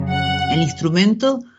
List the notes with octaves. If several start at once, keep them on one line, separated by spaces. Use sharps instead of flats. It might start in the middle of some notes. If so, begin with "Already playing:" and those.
Already playing: F2 C#3 F#3
F#5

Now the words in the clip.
el instrumento